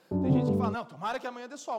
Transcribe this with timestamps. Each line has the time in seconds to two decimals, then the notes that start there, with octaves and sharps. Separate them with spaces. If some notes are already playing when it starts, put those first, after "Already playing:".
0.11 F#2 D4
0.23 C4
0.29 D3
0.35 B3
0.47 G2 A3